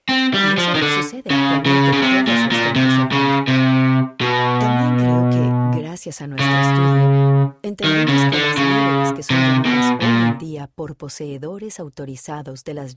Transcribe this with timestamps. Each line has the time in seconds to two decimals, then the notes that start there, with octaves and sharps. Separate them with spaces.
0.09 C4
0.34 G3
0.58 F3
0.75 D#3
0.82 D3
1.30 C#3
1.66 C#3
1.93 C#3
2.03 C3
2.28 A#2
2.52 A#2
2.76 C3
3.12 C#3
3.48 C3
4.21 B2
6.39 C#3
7.85 D#3
8.09 C#3
8.33 D3
8.57 C#3
9.30 C3
9.66 B2
10.02 A#2